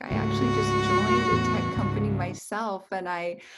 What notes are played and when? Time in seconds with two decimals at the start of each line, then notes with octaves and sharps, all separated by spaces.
0.11 C#2 G#2 A3 F#4
1.31 E2 A2 B3
1.76 C#2 G#2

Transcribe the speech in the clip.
I actually just joined a tech company myself and I,